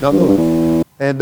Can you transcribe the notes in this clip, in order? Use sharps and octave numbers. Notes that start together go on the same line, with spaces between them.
G2
F#2
G2
E2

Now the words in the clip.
nonetheless. And,